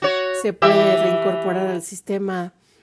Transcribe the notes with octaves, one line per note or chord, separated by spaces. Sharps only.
F#4 C#5
E3 G4 E5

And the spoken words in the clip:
se puede reincorporar al sistema